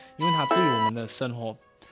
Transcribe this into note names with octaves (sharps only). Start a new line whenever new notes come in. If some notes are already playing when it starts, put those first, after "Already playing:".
Already playing: C4
B5
C4 E4 A4 B5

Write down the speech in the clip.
因为它对于我们的生活